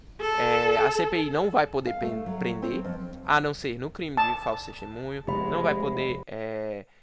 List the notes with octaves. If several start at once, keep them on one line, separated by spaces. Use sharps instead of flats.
A4
F5
A3
F#3
C4
F2
A5
F1 B2 G#3 G4 B5